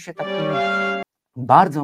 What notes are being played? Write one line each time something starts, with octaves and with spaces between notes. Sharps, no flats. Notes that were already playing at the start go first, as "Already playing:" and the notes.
G3 C#4 D5
F5